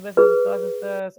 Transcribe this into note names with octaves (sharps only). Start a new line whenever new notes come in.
G#4 B4